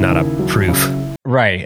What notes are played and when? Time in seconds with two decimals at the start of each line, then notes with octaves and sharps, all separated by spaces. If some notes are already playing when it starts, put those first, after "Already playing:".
Already playing: C#3 E4
0.10 D#2
0.39 F#3
0.68 C#3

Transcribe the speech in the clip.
not a proof. Right.